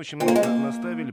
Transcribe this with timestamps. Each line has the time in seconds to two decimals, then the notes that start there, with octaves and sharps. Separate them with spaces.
0.20 A#2 C4
0.28 A#3
0.36 G#3
0.43 A#3